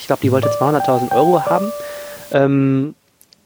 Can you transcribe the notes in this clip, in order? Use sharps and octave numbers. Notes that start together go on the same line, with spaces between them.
A2
D5
G5
G5
D5